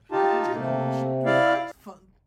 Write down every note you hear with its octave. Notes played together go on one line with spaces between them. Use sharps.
D#4 F4 G4 A5
C3 A3 A#3
E4 D5 F5